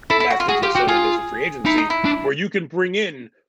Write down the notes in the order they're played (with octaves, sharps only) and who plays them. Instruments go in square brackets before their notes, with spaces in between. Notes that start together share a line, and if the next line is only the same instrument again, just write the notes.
[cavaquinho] E4 [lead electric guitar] A4
[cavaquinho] E4
F#4
F4
[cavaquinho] F#4 [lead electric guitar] G#4
[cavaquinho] F4 [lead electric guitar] G4
[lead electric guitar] F#4 [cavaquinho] G4
[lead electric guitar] F4 [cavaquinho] G#4
[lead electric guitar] D#4 [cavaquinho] E4
[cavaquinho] D#4
E4
[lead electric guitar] D4